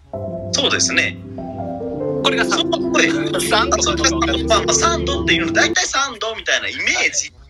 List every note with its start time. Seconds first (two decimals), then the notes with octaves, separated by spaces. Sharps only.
0.13 G2 C5 E5
0.28 F3
0.41 G2
0.55 C4
0.69 G2
0.82 F3
0.96 G2
1.10 C4
1.24 G2
1.38 F3 E5 G5
1.52 G2
1.58 D5 F5
1.66 C4
1.79 C4 A#4 D5
1.94 D3
2.00 A4 C5
2.08 F2
2.21 G3 F4 A4
2.36 C4
2.43 E4 G4
2.49 D3
2.62 F2 F4
2.77 G3
2.83 E4
2.91 C4
3.04 D3 F4
3.18 F2 F4 A4
3.32 G3 E4 G4
3.45 D2 F4 A4
3.60 C3
3.74 D2
3.87 F3 E4 G4
4.01 D2
4.15 C3
4.29 D2 G4 A#4
4.43 F3 A#4
4.49 F4 A4
4.57 D2 A#4
4.70 C3 F4 A4
4.85 D2
4.99 F3
5.12 G2 E4 G4
5.26 E3
5.40 G2
5.54 A3 F4